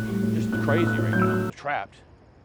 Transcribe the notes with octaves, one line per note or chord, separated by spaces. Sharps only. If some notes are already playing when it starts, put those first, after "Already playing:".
Already playing: A2 F#6
G3
A2
A2
A2 F#6
A2 F#6
E6
A2 F#6
A2
F#3 G6
E6
F#3 F#6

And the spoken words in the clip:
just crazy right now. They're trapped,